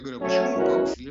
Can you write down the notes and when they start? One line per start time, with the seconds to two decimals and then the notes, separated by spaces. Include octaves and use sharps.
0.21 F#3 A3 C#4 C#5
0.55 E2 C#4 E4 F#4 A#4 D#5